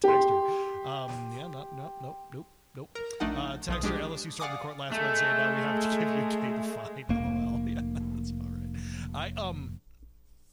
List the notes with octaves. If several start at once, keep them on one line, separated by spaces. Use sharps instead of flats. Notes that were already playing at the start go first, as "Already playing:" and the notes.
G4 C6
A#4
A#1 A3 D4 D#4 F#5
B1 F3 D#6
G#3 D4 G4 G#4
D5 F5 F#5 G#5 D6 D#6
G#3 A3
F1 A#3